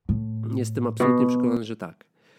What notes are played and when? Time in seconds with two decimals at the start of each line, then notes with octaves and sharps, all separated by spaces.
0.09 A2
1.00 B2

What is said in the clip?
jestem absolutnie przekonany, że tak